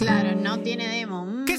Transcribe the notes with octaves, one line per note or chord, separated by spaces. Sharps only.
F#3 G#3 D4